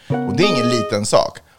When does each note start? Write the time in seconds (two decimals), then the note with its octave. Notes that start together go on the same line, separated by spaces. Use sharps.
0.10 C#3 B3 A#4 F#5
0.43 G#4 D#5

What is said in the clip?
Och det är ingen liten sak.